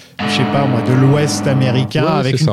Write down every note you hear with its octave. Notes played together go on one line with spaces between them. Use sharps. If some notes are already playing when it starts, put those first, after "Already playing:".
G#2 D3